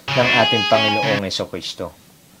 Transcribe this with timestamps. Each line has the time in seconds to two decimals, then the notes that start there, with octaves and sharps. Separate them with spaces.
0.09 C#3
0.23 D4 F#4
0.39 G#4
0.75 C#4
0.88 G#5
1.03 C#3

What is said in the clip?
ng ating Panginoong Kristo.